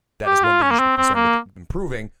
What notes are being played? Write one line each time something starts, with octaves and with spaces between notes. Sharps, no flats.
G4
F4
C#4
A#3
C4
C4
A#3